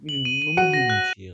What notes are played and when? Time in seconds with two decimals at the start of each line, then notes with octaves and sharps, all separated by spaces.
0.09 F#7
0.25 D#7
0.42 D#7
0.57 F#4 F#5 D#7
0.73 A#6
0.90 F#6